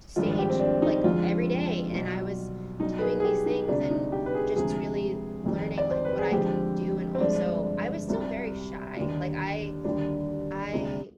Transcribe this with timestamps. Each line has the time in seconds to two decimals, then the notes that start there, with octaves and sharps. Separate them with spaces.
0.16 G#1 G2 F3 G#3 F4
0.39 G4
0.49 C4
0.60 D4
0.82 D#4
1.04 F2 D3 F3 G#3 F4
1.93 B1 B2 G3
2.80 B1 B2 G3 D#4
2.98 B4
3.02 G#4
3.20 G#4
3.24 G4
3.46 D#4
3.68 D2 C3 G3 D4
3.91 D#4
4.12 G4
4.26 B4
4.35 G#4
4.56 D2 C3 F3 G#3 G#4
5.44 F1 F2 D#3 G3
5.78 D5
5.91 C5
6.05 B4
6.19 G#4
6.32 F2 D3 F3 G#3 G4
7.15 C4
7.21 G1 G2 D3 F3 G#3 D4
8.08 C2 C3 G3
8.97 D#2 D3 G3
9.84 D#2 D3 G3 D4
10.73 D2 C3 G3